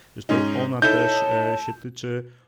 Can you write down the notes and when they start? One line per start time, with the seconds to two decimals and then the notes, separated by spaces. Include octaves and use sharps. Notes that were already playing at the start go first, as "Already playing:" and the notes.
0.29 G#2 C#4 D#4
0.82 D#4 E4 A4 C#5 A5 G6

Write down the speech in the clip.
Zresztą ona też się tyczy